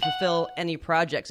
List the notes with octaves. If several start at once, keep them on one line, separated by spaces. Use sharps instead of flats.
F#5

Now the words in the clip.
fulfill any projects.